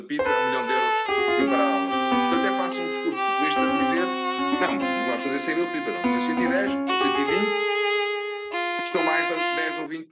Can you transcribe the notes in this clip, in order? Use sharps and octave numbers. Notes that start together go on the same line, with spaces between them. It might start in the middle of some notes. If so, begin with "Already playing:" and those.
C5
A4 B4
A4
G4 G#4
F#4
F4
C#4
G4
C4 G4
B3
C4
G#4
G4
C4
C#4
C4
F#4
C#4
D4
C#4
C4 F4
F4
B3
B3
C4
C#4
F#4
G4
G#4
G#4 A4
F4
F4
F4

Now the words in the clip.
pipa é um milhão de euros que vem parar à lavoura. E, portanto, é fácil um discurso populista dizer não, não vamos fazer 100 mil pipas, vamos fazer 110 ou 120, porque estão mais de 10 ou 20